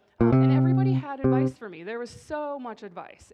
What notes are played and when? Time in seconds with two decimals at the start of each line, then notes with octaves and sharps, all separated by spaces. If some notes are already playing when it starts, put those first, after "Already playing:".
0.21 A#2
0.32 C3
1.24 C3